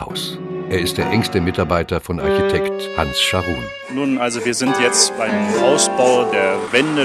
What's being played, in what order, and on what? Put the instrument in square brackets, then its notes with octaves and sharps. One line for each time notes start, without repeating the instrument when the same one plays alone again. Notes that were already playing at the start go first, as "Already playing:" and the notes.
[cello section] F2 C#4 F#4 [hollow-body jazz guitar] D#3 F#3
[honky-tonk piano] F#2 A#2 A#3 [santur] F#5 A#5
[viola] G3
C#5
[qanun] G3 F#5 [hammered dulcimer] G#4 C5 G#5
[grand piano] G2 G#3
[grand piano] G3 C4 [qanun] F4 A5
[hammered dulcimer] A3 G5
A2 F#4
B5